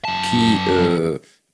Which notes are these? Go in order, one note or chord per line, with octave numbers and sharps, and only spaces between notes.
F#2 A5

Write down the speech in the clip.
qui euh,